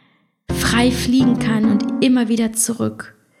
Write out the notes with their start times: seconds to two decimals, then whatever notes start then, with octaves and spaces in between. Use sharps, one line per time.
0.49 D2 C3 F3
1.20 D3 F3 G3 C4
1.38 D3 B3
1.63 A#3 C4 C#4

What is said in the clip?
frei fliegen kann und immer wieder zurück